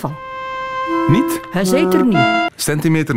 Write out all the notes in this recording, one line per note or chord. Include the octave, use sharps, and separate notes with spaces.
C5
E4
F#3
A3 E4 F5